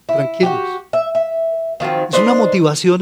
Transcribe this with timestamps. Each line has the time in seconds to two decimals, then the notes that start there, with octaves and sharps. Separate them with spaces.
0.09 E4
0.43 F#4 G4
0.93 E5
1.15 E5
1.80 D#3 F3 F#3 C4
2.13 D4 D#4 B4 C5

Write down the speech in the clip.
Tranquilos. Es una motivación